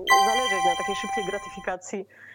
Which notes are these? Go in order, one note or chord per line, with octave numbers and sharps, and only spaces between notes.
G5 C6 B6 G7